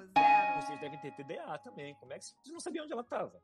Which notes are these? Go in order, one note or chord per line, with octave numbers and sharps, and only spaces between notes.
C#4 D#5 G#5